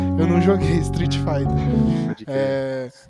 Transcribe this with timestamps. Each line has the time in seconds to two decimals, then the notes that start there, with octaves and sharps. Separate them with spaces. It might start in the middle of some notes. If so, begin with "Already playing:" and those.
Already playing: F#2 C#4
0.20 F#3
0.34 F#4
0.61 F#1 G4
1.03 C#3
1.45 D2 F#4
1.67 B3
1.73 A3
1.86 E3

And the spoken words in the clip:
Eu não joguei Street Fighter. É,